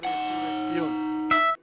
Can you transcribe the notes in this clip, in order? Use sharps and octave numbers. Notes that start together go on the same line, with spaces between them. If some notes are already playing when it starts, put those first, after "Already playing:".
D#4 F#5
E5